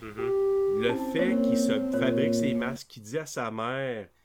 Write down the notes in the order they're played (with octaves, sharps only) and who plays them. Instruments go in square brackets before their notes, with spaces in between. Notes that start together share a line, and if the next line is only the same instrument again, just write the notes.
[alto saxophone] G4
[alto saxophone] C4 [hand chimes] C#4 E4 A5
[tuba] A#3 [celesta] C#5
[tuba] A#2 [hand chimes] A#3 [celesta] C#5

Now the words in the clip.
Mm-hmm. Le fait qu'il se fabrique ses masques, qu'il dit à sa mère